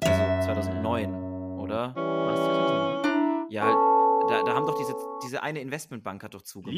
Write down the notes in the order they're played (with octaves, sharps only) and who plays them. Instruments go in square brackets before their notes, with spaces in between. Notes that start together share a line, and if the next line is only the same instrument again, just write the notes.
[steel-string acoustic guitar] F#2 E5
[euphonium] E3 [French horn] G3 [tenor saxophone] C#4
[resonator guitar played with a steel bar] D4 A#5 [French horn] E4
[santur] B3 C#4 A4 A5